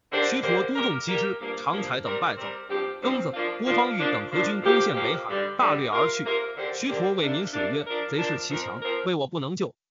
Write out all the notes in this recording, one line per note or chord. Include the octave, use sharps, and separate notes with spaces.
D3 A#3 D4 G4 C5
D3 A#3 D4 G4 C5
G3 A#3 G4 A#4
G3 A#3 G4 A#4
G2 F3 A#3
G2 F3 A#3
G3 C4 A#4
G3 C4 A#4
G2 F3 C4 G4
G2 F3 C4 G4
F3 A#3 D4 F4
F3 A#3 D4 F4
F3 A#3 D4
F3 A#3 D4
F2 F3 A#3 G4
F2 F3 A#3 G4
G2 D3 G3
G2 D3 G3
C3 A#3 F4 A#4
C3 A#3 F4 A#4
D3 A#3 D4 G4 C5
D3 A#3 D4 G4 C5
C3 A#3 D4
C3 A#3 D4
F3 D4 A#4
F3 D4 A#4
F2 F3 C4 A#4
F3 C4 A#4